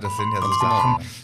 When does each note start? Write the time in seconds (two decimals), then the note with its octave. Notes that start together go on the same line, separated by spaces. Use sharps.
0.05 B5
0.19 C6
0.42 D6
0.52 C6
0.61 A5
0.71 A5
0.80 B5